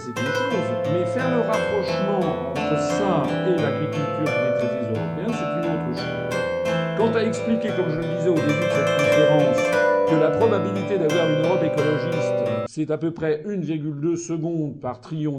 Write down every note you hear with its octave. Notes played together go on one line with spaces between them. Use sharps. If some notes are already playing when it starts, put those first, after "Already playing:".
Already playing: A4
A2 C5
B4
C5
F3 A3
A2
E3 G3
F2 C5
E3 A3
F2
D3 A3
F2 C5
E3 G3
A2
F3 A3
B2 D5
A3
E2
D3 A3
E2
B2 G3
F2 C5
E3 A3 C5
A2
G3
B2
G3
A2 C5
D5
C5
E3 A3 D5
C5
D5
G2
C5
F3 A3
D5
C5
G2 B4
D3 A3
A2
G3
B2 C5
G3
B2 C5
G3
A2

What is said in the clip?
c'est une chose, mais faire le rapprochement entre ça et l'agriculture des traités européens, c'est une autre chose. Quant à expliquer, comme je le disais au début de cette conférence, que la probabilité d'avoir une Europe écologiste, c'est à peu près 1,2 secondes par trillion